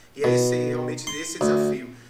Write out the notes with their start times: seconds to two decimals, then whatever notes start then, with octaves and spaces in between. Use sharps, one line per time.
0.24 B2
1.07 C6
1.41 D2